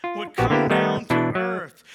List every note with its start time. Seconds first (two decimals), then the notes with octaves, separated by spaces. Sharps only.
0.04 F4
0.38 A#1 B3 F#4 G4
0.50 D3 A#3 B3 E4 G4
0.70 D#3 G3 A3 B3 D#4
1.10 B2 E3 D4 E4
1.35 F#3